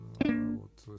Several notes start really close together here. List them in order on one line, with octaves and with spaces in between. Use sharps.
C4 D4 A#3